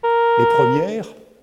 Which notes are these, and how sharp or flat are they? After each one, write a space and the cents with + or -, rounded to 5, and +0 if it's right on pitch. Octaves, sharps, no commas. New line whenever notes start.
A#4 +0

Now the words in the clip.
Les premières,